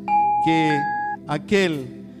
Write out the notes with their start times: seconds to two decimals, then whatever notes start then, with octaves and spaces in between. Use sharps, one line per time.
0.08 G#5
0.70 G#6